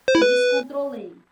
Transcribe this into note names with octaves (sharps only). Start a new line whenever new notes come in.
C5
E4
B4